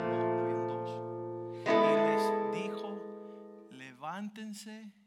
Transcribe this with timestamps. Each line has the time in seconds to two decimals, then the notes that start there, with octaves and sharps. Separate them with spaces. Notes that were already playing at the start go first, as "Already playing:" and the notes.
Already playing: A#2 F3 A3
1.66 G#3 B3 E4 A4